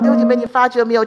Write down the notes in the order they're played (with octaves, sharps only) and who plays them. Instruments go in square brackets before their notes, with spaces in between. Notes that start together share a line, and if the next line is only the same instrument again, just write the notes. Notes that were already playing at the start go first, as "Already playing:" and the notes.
[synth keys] A#3
D#5
C5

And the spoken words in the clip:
弟兄姐妹，你发觉没有？